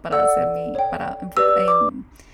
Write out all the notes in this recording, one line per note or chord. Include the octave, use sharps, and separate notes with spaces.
A4 D5 F#5 E6
C#5 G5
G4 B4 D5 E6
D6